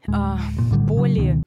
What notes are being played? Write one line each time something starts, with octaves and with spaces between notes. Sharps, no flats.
D1 G#3
F1 A#2
A#1 A2 D3 G3
C#3 F#3
C#2 B2 D#3